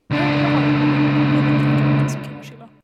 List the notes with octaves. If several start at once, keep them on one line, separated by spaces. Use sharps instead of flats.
C#2 D4